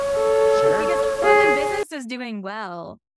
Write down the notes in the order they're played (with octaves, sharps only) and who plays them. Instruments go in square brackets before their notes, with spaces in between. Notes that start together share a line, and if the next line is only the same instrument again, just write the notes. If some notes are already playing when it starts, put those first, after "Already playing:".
Already playing: [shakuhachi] C#5
[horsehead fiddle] A4
G#4